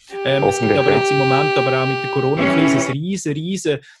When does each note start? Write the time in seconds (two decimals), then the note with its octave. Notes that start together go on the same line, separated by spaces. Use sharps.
0.15 G4
2.40 E3 C#4